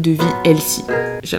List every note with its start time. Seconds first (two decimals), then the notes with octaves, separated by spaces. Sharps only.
0.19 F#3 B3 F4
0.88 B2 G#4 A#4